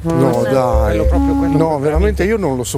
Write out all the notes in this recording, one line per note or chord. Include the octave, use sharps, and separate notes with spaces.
E3
C5
C#4